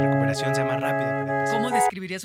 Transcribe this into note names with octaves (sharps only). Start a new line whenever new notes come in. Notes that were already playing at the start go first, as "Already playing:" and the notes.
Already playing: C#3 G#4 C#5 E5
C#3 G#4 C#5 E5
G#4 C#5 E5
G#4 C#5 E5
G#4 B4 F#5 A#5